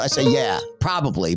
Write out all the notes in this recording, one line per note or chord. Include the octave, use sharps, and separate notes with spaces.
D#4
C#5
A#4